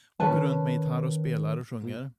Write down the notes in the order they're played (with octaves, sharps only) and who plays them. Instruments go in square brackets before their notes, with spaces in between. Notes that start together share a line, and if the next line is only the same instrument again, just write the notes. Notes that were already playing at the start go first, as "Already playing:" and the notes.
[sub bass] D#3 [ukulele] C#4 B4 A5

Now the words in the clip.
åker Mm. runt med gitarr och spelar och sjunger.